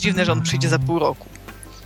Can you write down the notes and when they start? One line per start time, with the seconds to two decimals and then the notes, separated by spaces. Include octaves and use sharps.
0.04 F3
0.16 G#3
0.28 A#2
0.40 E3
0.52 C3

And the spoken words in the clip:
dziwne, że on przyjdzie za pół roku.